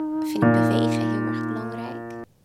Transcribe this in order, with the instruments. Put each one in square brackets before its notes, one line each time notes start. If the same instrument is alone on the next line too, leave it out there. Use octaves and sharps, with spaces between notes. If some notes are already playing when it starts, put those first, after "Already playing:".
Already playing: [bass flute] D#4
[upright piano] A#2